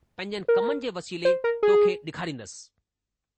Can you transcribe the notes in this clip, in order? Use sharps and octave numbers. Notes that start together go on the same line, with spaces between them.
A#4
C5
A#4
G#4